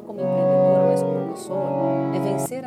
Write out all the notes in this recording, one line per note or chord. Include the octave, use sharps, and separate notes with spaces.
C#3 F#3 B3 C#5
B4
A#4
G4
E4
F#4
C#3 F#3 C#4 D4
E4